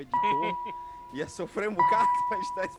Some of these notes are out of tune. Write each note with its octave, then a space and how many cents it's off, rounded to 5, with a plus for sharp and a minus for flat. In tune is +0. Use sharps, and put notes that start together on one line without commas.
B5 -25
B5 -10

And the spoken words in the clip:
editor, ia sofrer um bocado pra editar esse